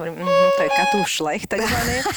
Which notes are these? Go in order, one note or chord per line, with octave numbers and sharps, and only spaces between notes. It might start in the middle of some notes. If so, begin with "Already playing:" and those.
C#5
G#5